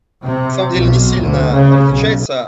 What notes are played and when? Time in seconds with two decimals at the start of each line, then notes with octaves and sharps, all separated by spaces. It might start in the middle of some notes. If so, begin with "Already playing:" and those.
0.25 C3
0.77 B1
1.21 D2
1.55 C#3
1.89 B1